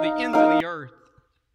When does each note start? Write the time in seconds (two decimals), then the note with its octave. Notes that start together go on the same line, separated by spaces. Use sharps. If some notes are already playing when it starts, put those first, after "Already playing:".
Already playing: D#4 F5
0.33 D#4 A#4 F5